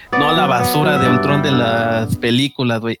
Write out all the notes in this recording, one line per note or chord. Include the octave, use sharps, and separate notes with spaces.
B3 D5
F#3
B3
F#3
E5
G2 D5
G3
D3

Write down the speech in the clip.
No la basura de Ultron de las películas, güey.